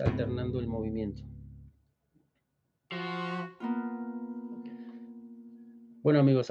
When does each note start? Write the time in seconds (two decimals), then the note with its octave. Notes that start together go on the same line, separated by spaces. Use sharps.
0.05 C#2 G#2 B3 C4
2.92 F3 F#4
3.60 A#3 B3 F4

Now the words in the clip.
alternando el movimiento. Bueno amigos,